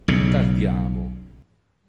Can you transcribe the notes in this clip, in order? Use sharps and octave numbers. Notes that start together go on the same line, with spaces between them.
B1 C#3